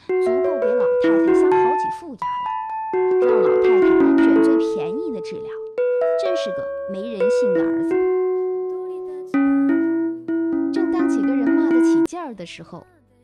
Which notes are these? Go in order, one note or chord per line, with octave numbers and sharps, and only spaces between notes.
F#4
E5
C#5
B4
B4
E4
F#4
A5
B5
A5
A5
F#4
F#4
B4
A4
F#4
F#4
E4
C#4
E4
A4
B4
E5
C#5
B4
E4
F#4
C#4
E4
E4
C#4
E4
C#4
C#4
E4
E4